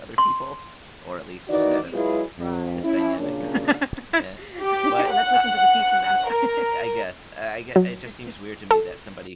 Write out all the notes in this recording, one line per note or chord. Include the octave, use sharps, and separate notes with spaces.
C6
D#3 E3 D#4 F#4 D5
F#3 G#3 E4 F4 G#4 B4
F2
C#4 E4
F#2 A#2 C#3 C#4 D4
G4
F#5
A#4
F#3
A4